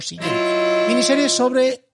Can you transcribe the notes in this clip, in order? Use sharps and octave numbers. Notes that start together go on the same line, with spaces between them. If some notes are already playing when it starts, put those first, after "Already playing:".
F#3 E4 F4 D#5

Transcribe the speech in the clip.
siguiente. Miniserie sobre